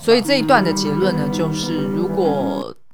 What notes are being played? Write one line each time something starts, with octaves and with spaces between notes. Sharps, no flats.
D#3
D#3
G3
G3
G3
B3
B3
D#3
D#3
B3
G3
G3
E3
C#4
C#4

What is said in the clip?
所以这一段的结论呢，就是如果。